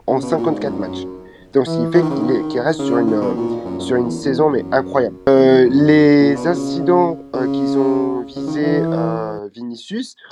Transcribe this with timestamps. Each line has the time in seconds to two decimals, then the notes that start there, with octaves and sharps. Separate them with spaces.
0.09 C#3
0.22 B2
0.37 A#2
0.51 G#2
0.65 F#2
0.79 F#2
1.66 E3
1.93 E3
2.02 D#3
2.10 C#3
2.19 D#3
2.79 C#3
3.07 D#3
3.21 B2
3.36 A#2
3.65 F#2
3.79 F#2
3.93 F#2
4.03 E2
4.23 E2
4.49 F#2
5.35 E2
5.49 E2
5.64 F#2
6.20 A#2
6.34 B2
6.48 C#3
7.34 C#3
8.36 C#3
8.47 D#3
8.62 E3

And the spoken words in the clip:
en 54 matchs. Donc, ce qui fait qu'il reste sur une, euh, sur une saison mais incroyable. les incidents qu'ils ont visé Vinicius